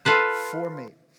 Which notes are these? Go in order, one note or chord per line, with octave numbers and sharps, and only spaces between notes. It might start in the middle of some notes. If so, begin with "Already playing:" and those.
F4 A4 B4 C5